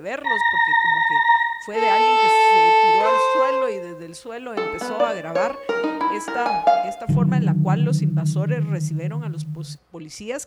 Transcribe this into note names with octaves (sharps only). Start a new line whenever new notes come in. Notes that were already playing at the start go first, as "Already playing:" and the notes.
A#5
A4
C5
A4
B3
D5
C#5
A#4
D#4
E4
A#4
G#5
F5
D3 D#3 F#3